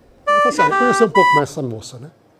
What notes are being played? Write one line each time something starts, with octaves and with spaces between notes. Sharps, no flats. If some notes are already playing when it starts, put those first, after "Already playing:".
D5
B4
G4
B5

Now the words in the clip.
eu falei assim, ah, vou conhecer um pouco mais essa moça, né?